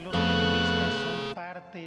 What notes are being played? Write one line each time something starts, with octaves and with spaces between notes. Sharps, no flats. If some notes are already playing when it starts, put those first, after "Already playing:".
F2 A3 B3 G#4 F5 F#6